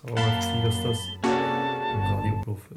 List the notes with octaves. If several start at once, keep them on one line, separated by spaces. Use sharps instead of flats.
F#2 A#3 F5 F#5 A5 B5 G7
C3 A#3 C#4 F#4 G#4 A4 D5 A5
G1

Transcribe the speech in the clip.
kann auch einfach sein, dass das im Radio gelaufen